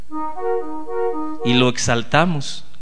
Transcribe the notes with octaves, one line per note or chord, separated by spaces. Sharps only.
D#4
F#4 A#4
D#4
F#4 A#4
D#4
F#4 A#4